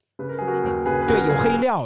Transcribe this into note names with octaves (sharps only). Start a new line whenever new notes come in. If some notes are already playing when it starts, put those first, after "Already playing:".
C#3 B4
A#4
F#3 G#4
F#4 A#4
D#2
C#3 G#4 B4
B4
C#3 F#4 A#4
A#4
F#3 F4 G#4
G#4